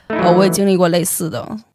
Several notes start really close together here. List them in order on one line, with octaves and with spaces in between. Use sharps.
A3 D#4 E4 F#3 E3